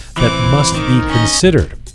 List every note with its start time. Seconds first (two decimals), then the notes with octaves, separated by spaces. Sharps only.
0.17 E3 C4 D6
0.75 D#3
1.08 C#4 D#5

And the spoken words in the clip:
that must be considered.